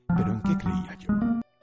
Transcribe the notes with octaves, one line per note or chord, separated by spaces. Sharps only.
F3
F#3
G3
F#3
G#3
A#3